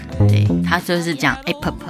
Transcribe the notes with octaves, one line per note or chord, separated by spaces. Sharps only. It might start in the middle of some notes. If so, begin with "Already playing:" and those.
G#2
F2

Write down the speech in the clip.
对他就是讲 App，